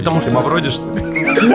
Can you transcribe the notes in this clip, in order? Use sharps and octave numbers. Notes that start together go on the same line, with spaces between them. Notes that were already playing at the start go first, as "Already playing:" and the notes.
Already playing: D#3
A#3 C#4
F#3
D#4
E3 A#3 C#4
E3
D#3
C#3 A#3 C#4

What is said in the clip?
Потому что Ты что?